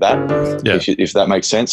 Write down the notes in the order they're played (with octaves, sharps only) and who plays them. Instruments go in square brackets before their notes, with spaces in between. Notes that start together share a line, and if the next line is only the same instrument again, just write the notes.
[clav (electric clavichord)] G1 [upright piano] C#3 C#4
[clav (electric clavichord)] G1 [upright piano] D3 D4